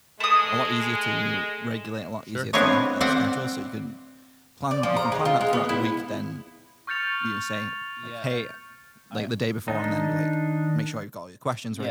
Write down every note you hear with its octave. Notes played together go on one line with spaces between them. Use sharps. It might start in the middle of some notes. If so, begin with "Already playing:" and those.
G#3 A3 D#6 E7
B3 C4 D4 E4 C#5 D#5
C4 D5 E5 F#5 G5
D5
F3
A#5
G#3
F4
G#3
B3
E4
C#6 F6 G6 A6 C#7 F7
D#3 D4 D#4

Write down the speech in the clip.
a lot easier to regulate, a lot Sure. easier to uh, schedule. So you can plan you can plan that throughout the week. Then you say like, Yeah. hey, like I- the day before, and then like make sure you've got all your questions ready.